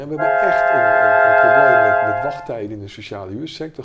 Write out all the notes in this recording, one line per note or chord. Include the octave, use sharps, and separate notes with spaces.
G#4 C5 E5 F5 G#5 A5